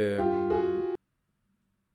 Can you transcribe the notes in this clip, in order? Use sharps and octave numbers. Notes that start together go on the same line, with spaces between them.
F4 G4
F#4 G#4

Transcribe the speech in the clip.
Øhm,